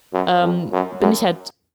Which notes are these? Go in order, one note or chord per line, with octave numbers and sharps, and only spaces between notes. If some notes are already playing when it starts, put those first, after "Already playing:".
F#2
F2
F#2
F#2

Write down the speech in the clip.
Ähm, bin ich halt